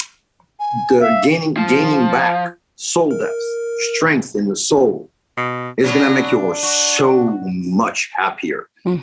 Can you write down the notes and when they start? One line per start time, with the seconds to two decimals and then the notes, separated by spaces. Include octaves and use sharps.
0.60 G#5
1.01 E5 F5
1.57 F3
3.11 A#4
5.37 B2
5.84 F#3 B3 C#4 D4
6.63 F#4